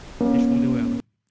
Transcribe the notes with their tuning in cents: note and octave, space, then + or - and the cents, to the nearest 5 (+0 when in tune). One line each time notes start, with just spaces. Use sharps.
A#3 +40 C#4 +0